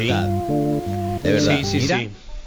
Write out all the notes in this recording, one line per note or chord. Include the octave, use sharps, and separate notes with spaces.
G2 F4
D3 A3 D4
G2
D3 A3 D4
G2 G4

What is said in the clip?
verdad. De verdad. Sí, sí, mira, sí.